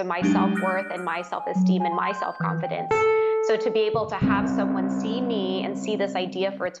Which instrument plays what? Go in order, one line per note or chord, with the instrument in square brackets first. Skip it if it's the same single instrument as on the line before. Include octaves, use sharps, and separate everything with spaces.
[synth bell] F#3 G#3 D4 D#4 G4
D#6 F6 F#6 A#6 D7
D#6 F6
[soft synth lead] G#5
F#3
G#5
C6
G6
E3
G5
[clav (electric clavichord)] A4
[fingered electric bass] C#3 G3 C4